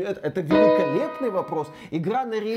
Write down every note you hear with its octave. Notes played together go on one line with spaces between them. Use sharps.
D#4 B4 D#5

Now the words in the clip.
Это, это великолепный вопрос. Игра на релизе...